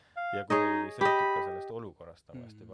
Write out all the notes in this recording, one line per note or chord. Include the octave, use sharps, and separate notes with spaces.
F5
D#4 G#4 C#5 D#5
G4 D#5 B5